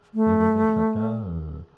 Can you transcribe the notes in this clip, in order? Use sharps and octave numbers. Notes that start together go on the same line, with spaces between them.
A3